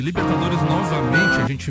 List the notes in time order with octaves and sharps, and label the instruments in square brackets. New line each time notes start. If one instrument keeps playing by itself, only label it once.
[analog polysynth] F#2 C#3 F3 A#3 D#4
F#2 C#3 F3 A#3 D#4
[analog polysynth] A2 E3 G3 C4 E4 [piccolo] F#6